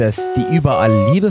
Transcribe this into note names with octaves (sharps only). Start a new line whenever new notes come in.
F#4
C#5